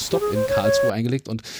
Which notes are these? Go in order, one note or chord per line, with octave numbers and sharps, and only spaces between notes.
G4
G#4
C5
C#5
C#5